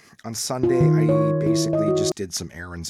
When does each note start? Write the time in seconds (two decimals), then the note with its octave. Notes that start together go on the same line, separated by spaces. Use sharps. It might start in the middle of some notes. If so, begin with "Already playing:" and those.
0.63 F4
0.80 D#3
1.09 C#5
1.46 E4
1.73 D#5
1.88 F#4